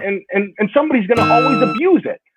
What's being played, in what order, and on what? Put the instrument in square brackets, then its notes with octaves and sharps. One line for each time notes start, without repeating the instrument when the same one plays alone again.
[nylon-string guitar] D#3 A#3 [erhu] E6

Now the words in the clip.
and and and somebody's going to always abuse it.